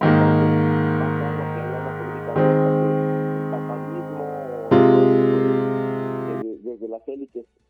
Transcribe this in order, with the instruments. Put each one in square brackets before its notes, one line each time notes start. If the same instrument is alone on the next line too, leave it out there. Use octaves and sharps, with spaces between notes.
[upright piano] G#2 D#3 A#3
D#3 G#3 C4
C3 G#3 F4